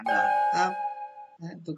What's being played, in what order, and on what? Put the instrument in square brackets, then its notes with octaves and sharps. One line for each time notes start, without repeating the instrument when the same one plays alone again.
[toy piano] C5 D5 G5 [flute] G#5